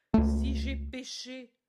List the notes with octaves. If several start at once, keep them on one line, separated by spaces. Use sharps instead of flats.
C#2 A3